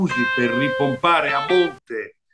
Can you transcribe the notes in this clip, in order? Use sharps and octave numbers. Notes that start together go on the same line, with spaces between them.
C5
A4
G4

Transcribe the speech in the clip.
usi per ripompare a monte